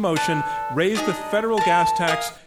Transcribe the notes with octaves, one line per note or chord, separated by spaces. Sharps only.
A4 B4 D5
D4 D#4 D#5 G#5
A#4 A5
A#4 F5 G#5 D#6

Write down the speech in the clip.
motion raise the federal gas tax